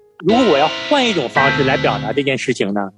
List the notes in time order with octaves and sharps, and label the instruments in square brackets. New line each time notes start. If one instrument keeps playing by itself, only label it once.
[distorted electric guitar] B3 A#4 [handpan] E4 C5 E5
[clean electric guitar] D2 C4 [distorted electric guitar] B2 [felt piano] A5 G6 B6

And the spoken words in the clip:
如果我要换一种方式来表达这件事情呢？